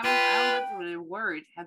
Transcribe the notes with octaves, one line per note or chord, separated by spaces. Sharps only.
F4 B4 G5